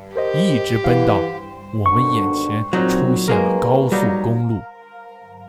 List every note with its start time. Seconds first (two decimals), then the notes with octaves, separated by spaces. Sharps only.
0.16 G4 A#4 C5 D#5
0.84 E3 F5 F#5
1.86 D#2 B2 D3 C#6
2.73 A#2 F#3 C4 D#4 F#4
3.28 D#2 B2 G#3 A#3 A#4 B4
3.92 F#3 G3 D#4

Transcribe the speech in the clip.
一直奔到我们眼前出现了高速公路。